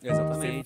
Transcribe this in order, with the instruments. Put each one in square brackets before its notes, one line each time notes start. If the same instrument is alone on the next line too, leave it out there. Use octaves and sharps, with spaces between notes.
[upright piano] D#2 D#3 D#5